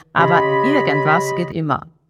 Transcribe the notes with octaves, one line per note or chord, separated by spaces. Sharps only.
C#3 G4 C#5 D#5 B5 C6